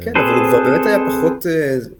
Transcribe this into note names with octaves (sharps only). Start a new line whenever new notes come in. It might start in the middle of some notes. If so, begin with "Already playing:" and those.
C4 G#4 A4 B4 C5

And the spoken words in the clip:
כן, אבל הוא כבר באמת היה פחות, אה,